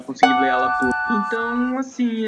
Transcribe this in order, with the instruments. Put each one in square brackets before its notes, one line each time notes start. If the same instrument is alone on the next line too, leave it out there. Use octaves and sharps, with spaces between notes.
[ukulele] F#5 [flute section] A5 D6 F#6